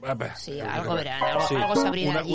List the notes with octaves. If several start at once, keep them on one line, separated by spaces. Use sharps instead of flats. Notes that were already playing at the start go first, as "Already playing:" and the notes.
C#5 D#5 F#5 G5 B5 C6
D5 A#5 C#6
G#5
C#4 A#4 E5 C#6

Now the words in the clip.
Ah, bah, Sí, eh, algo eh, verán. Algo, sí. algo Una- allí.